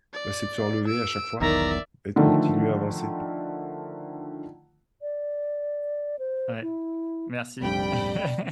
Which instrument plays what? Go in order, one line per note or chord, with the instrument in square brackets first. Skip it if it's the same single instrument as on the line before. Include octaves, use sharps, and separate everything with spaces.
[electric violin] D5
E6 D7
[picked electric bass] E1 B1 E2 [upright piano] D#3 [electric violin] D5 E5 [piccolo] A#5
[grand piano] D3 D#3 F3 A3
[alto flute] D5
C5
E4
[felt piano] F1 A#1 [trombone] G3 [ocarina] D5 [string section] G5 B5